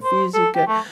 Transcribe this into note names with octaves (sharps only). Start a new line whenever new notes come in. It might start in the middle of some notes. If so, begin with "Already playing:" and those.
C5
A4
G4
A3